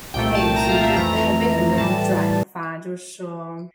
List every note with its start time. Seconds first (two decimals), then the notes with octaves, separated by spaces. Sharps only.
0.14 C2 A#2 A3 G5
0.35 A5
0.56 A#5
0.69 F5
0.83 E5
0.96 F2 E3 A3 A#5
1.77 A2 E3 G3 A5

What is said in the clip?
那一句就还被很多人转发，就说